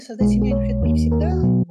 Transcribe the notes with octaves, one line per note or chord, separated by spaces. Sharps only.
B1 B2 G#3 G#4
G#4
C#5
D#2 D#3 A#3
A#4
G#4
F#4
B2 F#3 B3